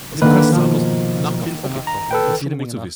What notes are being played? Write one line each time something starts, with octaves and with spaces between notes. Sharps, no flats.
D3 D#3 A#3 B4
B2 F3
A#5
A4 B4 G5